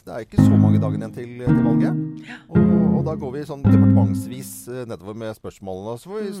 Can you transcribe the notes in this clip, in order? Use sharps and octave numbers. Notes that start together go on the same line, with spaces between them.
G#2 D#3 G#3 C4
C3 D#3 A#3
F2 C#3 F3 G#3
G#2 G3 C4